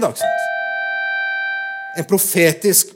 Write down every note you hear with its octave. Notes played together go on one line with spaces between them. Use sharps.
E5 F5 G5